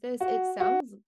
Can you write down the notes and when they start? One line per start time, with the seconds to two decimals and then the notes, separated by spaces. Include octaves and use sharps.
0.20 F#4
0.60 F#4